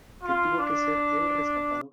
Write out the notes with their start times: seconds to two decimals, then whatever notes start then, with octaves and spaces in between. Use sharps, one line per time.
0.23 F4
0.58 D4